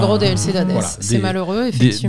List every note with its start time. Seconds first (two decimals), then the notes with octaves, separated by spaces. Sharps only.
0.24 C3
0.34 G#2
0.44 E3
0.54 F#3